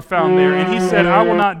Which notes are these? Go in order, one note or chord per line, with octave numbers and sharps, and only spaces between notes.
F#3
F3